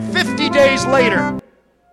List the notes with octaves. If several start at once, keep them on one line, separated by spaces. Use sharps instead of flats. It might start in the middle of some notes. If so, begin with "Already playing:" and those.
Already playing: A2
G3
C4 B4
A4
E4
F4
C2
C3
G3 E4
C4 D4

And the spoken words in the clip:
50 days later